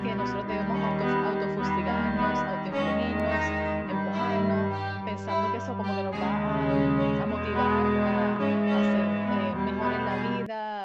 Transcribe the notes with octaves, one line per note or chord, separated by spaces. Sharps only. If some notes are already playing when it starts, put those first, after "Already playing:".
Already playing: C#2 B2 G3
B3
D#2 D#3 G3
C#4
B3
E2 D#3 G3 B3
A#3
B3
E2 D#3 G#3 C#4
D#4
G2 D#3 G3
E4
G4
G2 G3
E4
G4
D#2 C#3 G#3 G#4
C#4
C#4
E2 B2 G#3
B3
B3
G#2 E3 G#3 C#4
C#4
B3
E2 B2 G3
B3
G#4